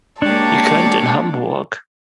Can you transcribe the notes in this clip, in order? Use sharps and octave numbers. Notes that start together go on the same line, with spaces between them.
G#3 A#3 D4 G4 C#5 D5 A5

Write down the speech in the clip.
Ihr könnt in Hamburg